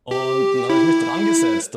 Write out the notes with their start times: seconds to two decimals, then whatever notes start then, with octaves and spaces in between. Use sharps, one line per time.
0.11 G4
0.70 E4